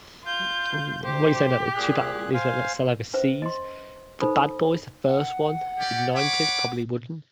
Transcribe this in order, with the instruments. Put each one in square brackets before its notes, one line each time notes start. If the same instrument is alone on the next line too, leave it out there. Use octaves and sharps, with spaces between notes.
[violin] F4 G6
[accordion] D2 C5 [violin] G4
[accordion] A#2 G#4 F#6
C5 F5 G#5
[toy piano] C#4 B4 C5 E5
D#5 C6
D#4 A4 B4 C5 B5
[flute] F#5
[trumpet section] C#4 G4 D5
B4 C#5 D6